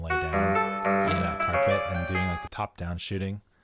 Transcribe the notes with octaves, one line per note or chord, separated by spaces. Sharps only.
F#4
G2
A4
G2
E4
E4
C#3
D5
G5
G#4